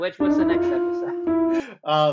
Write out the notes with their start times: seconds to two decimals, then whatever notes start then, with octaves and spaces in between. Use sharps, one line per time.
0.20 D4
0.30 D#4
0.39 E4
0.50 F4
1.27 E4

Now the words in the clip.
which, what's the next episode? Uh,